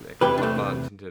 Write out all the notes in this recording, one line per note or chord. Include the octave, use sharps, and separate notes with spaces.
E2 C3 E3 G4 B4
D4
A3 C4